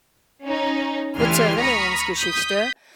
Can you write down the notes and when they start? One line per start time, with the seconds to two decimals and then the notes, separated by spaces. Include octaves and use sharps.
0.43 C#4 D#4
1.16 D2 E3 G3 G#5 C6 F6
1.59 A#5 B5 C#6 D#6 F6
2.18 D#6 G6 B6